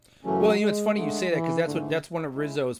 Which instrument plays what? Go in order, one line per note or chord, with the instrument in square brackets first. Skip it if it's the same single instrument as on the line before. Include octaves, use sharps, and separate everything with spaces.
[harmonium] F#2 C#3 E3 A3 C#4 [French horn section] F#3
[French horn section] G#3
[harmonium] D3 A3 D4 [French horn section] G#3
[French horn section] E3
[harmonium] G#2 E3 A3 [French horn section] D3
[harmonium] C#3 G#3 C#4 E4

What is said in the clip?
Well, you know, it's funny you say that because that's what that's one of Rizzo's